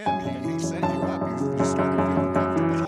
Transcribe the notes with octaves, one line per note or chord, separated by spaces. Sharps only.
F#2 G#5
F#2
E3
F#2
F#2 A5
F#2
F#2
C#3
F#2
F#2
F#2
F#2
F#2
E3